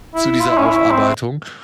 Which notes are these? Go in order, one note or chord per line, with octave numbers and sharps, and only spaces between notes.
E4
F4
E4
C#4
E4
C4